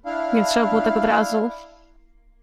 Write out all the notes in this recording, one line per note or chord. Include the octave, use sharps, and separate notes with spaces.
D4 E4 F5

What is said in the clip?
nie trzeba było tak od razu.